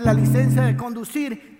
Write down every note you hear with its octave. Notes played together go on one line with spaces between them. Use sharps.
C3 A3 D4